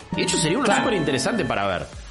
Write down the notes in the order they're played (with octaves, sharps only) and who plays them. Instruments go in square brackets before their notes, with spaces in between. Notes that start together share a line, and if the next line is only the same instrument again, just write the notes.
[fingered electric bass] E3 F#3 [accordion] D4 A#5
[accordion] C#3 A3 [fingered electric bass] C4 [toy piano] G#5 A#5 C6 [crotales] A6 G7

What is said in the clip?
Y de hecho sería uno Claro. súper interesante para ver.